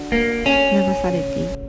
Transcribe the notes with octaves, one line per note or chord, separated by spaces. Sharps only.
A#3
C#4